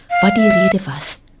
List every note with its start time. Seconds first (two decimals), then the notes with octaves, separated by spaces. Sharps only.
0.10 F5
0.38 E5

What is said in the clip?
wat die rede was